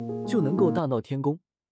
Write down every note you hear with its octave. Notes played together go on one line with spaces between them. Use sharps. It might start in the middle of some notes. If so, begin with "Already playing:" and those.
Already playing: A#2
G#4
G#3
D#4
A#2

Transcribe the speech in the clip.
就能够大闹天宫，